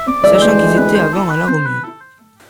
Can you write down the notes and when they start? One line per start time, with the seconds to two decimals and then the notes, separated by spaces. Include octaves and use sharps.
0.24 D2 E3 G#3 D5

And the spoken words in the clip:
sachant qu'ils étaient avant à la Romieux.